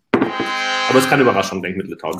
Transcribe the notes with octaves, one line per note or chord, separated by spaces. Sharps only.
G#3 C4 G5